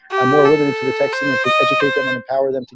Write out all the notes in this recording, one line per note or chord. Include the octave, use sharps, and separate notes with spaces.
G4
A4
C5
D#5
C5